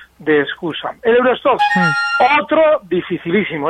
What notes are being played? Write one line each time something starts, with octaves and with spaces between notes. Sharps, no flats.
G#5
A#6
F6